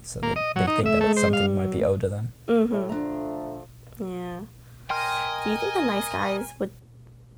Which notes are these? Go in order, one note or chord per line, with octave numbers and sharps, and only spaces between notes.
A#3
D#5
F#3
D#4
E5
A3
C5
F5
A2
D3 F3 A3 D4 A#5
A#4 D#5 G5 G#5 C6 F6